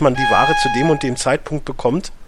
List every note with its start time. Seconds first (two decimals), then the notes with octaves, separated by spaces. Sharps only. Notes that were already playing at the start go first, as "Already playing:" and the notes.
0.16 G#5